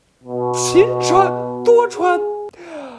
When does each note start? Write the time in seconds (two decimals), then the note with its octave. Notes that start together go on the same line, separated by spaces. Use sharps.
0.23 B2
1.94 G#4